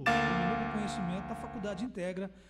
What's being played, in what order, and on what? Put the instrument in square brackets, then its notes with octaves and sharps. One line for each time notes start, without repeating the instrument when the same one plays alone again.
[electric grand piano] D2 A#3 F5 D6 A6 E7